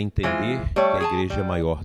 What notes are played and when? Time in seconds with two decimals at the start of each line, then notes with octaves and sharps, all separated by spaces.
0.23 E3 G#3 F4 C5
0.76 G3 A3 C#5
1.00 G#4 G#5 A5
1.30 G3